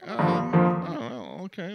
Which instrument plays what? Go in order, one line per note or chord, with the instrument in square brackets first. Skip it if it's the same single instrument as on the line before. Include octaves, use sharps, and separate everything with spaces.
[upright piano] G2 D3 F3
F2 D3 F3 A#3